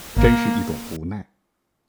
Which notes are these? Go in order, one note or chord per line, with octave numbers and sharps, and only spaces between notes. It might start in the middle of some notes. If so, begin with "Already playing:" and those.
G#1 A#3